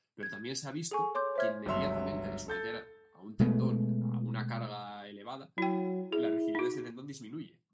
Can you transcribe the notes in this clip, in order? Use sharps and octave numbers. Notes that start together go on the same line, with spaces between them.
G#6
G#4 A4 G#5 C#6
C#5 C6 D6 G6
C5 C#5 E5 F6 G#6
G1 C#2 F#3 E5 C6 F7
A4 G6 A6
B2 G#3 A3 B3
F#3 E4 G5
E4 G#4
D#4 F#4